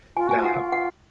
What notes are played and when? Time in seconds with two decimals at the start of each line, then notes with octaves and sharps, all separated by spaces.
0.16 F4 G#5
0.28 F#4 G#5
0.38 F4
0.45 F#5
0.72 F#5